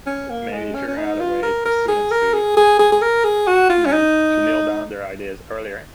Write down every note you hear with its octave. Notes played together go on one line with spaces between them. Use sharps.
C#4
A#3
G#3
C#4
C#4
D#4
F4
A#4
A#4
G#4
A#4
G#4
G#4
G#4
G#4
A#4
G#4
F#4
F4
C#4
D#4